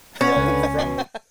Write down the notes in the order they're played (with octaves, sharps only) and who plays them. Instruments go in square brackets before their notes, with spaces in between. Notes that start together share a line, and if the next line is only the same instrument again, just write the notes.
[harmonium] B3 [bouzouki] C#4
[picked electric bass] C#2 [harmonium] D3 B4
[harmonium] B2